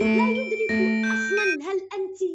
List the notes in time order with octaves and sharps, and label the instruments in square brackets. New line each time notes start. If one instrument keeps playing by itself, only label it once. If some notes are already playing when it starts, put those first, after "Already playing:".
[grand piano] A3 [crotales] D7
[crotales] G7
[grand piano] A3 [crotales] A#6
[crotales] G6
D#7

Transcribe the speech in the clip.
لا يدرك أصلا هل أنت